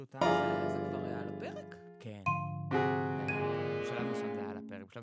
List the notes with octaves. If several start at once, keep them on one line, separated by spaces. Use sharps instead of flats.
G1 F3 E4 F4 G#4 D5 A#5
G#2 D3 F3 F5 C6 D#7
C3 F#4 G#4
A#2 G#3 G#6 D#7
A3 A#3 C#4